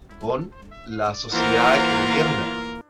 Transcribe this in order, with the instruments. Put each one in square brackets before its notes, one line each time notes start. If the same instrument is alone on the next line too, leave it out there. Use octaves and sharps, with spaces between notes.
[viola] E3 F4 [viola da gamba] A#3 A#4 [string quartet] C5 F#5 A#5